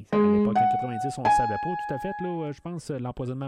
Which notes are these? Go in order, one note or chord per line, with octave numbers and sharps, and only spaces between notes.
G#3
F#5
G#5